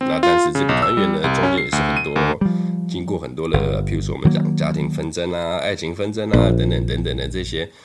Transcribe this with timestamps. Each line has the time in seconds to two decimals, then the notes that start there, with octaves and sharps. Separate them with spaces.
0.01 C4
0.23 F4
0.55 C#3
0.69 B1
0.83 E6
0.97 G3
1.24 C2
1.43 C#4
1.58 C7
1.72 D2
1.97 D#7
2.16 D2
2.41 F3 G3
3.53 G1
4.24 D#3 F#3 A3 A#3
6.33 A#1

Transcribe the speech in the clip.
那但是这个团圆呢，中间也是很多。经过很多的，譬如说我们讲家庭纷争啊、爱情纷争啊等等等等的这些